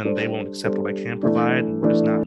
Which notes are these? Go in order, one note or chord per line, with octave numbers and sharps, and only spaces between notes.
G3 D4 A4 C5
G3 D4 A4 C5
E3 A3 D4
E3 A3 D4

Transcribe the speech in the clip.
and they won't accept what I can provide and we're just not